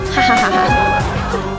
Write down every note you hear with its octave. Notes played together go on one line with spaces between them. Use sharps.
F#5
F#4
G#5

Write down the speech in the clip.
哈哈哈哈！